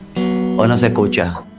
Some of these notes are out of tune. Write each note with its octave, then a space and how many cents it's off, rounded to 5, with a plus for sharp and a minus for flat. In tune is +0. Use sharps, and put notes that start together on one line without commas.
F#3 +15 B3 -20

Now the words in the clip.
¿O no se escucha?